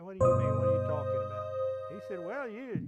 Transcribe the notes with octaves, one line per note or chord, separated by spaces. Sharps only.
G2 B2 F3 C5 D#5 D#6